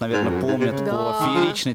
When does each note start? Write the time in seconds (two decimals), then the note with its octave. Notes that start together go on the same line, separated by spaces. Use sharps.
0.12 G#2
0.23 F#2
0.29 F2
0.35 F#2
0.48 G#2
0.60 C3
0.71 C#3
1.20 D#3
1.35 F3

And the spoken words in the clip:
наверное, помнят да, по фееричной